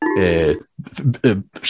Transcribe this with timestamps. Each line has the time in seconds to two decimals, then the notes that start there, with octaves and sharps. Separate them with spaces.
0.02 D#4
0.06 F4
0.10 G4